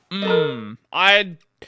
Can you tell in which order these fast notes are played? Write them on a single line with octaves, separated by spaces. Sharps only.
D#5 A4 A#5 A#4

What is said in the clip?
Mm, I